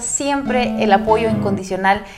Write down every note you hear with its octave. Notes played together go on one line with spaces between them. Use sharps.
A3 F#5
E2 E4 F5
D#2 G#2 C3 G#3